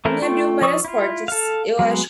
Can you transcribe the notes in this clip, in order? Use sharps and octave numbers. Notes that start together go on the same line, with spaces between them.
E3 A3 C4 E4 A#4
A3 F4 G5 C#6
F3 D5 C#6 D#6 E6
E4 F4
A4 F5
F#3 G#3 B3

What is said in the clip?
me abriu várias portas. Eu acho